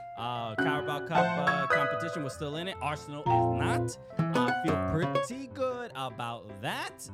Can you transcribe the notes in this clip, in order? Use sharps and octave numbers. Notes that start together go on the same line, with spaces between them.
C#3 F#4 F#6
F3 C5 E5 F#5 A5 F#6
C#6 E6 G#6
B4 D5 E5 D#6 F#6 B6
F2 A#2 F4 G5 A#5
E3
B3
F#5
F#2
C#3
C#5